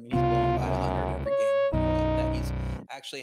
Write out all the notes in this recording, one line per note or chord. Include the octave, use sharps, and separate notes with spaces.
C#2 C3 B3 F4
F#2
C#5
B1 F#2 D#4